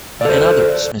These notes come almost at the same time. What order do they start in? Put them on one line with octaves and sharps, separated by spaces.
D5 A4 C5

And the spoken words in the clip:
uh, and others.